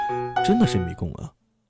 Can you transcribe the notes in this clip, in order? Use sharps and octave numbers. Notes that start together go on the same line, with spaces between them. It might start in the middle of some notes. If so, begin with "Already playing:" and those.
Already playing: G#5
B2
B2 F#5
B2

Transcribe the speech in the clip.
真的是迷宫啊！